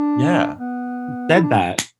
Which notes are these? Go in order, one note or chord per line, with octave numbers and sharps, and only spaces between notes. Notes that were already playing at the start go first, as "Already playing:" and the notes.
Already playing: D4
B3
E4
D4